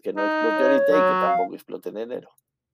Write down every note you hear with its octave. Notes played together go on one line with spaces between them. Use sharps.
D#4
C#5
F#3
F5